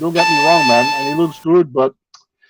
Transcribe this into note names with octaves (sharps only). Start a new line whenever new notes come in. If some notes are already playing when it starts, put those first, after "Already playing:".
A5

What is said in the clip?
Don't get me wrong, man. And he looks good, but